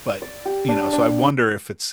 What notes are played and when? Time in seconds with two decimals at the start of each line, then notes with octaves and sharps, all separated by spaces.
0.22 D5
0.45 G4
0.69 D4
0.93 D4